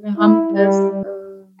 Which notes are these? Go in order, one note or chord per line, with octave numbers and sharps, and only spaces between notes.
E4
G3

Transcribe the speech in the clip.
Wir haben das, äh,